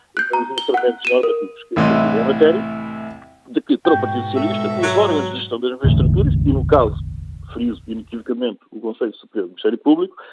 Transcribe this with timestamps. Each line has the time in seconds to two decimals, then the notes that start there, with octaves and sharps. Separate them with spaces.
0.17 F#6 G6
0.33 A#5
0.58 G7
0.74 F#5 F#6
1.05 D#7 E7
1.23 A#4
1.76 C2 A2 E3 D#5 C6
3.85 G#2 B2 F#4 G5 G6
4.36 A4 E5
4.83 F#3
5.85 E1 A1 D2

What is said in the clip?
nos instrumentos normativos que presidem a matéria, de que, para o Partido Socialista, os órgãos de gestão das magistraturas, e no caso friso inequivocamente o Conselho Superior do Ministério Público,